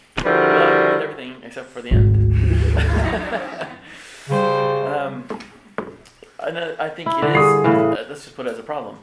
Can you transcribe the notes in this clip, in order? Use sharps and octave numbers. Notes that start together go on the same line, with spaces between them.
D3 F3 G3 E4 F#4 A#4
G#1 D2
C#3 G3 C5
E4
D3 D5
G2 G#4 D#6 C7
A2 C#3 E3